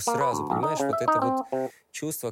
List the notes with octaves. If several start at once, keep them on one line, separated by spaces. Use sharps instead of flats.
A#3
B4
D2
A#1
D#4
C#3
E5
D#4
C4
C3